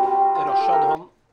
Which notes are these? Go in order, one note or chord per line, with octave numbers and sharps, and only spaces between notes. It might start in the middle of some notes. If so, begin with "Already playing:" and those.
Already playing: G3 C4 F4 F#4
F4
G4
A4
A#4